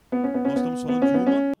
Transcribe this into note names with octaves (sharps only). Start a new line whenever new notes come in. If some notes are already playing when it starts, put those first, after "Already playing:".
B3
C#4
B3
C#4
B3
B3
C#4
B3
C#4